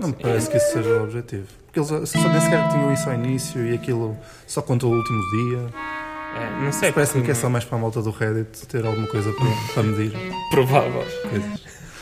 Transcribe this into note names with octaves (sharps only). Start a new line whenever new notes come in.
G4
D#4
D5
E4
A#4
D3 E3 A3 E5 B5
D6
C#4 D#4
C#4
A4
G4
A#5
A4
F#3
A#5
F#3
B4
G#3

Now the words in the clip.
Não me parece que isso seja o objetivo. Porque eles nem sequer tinham isso ao início e aquilo só contou o último dia. É, não sei, Parece-me que é só mais para a malta do Reddit ter alguma coisa para, para medir provável. coisas.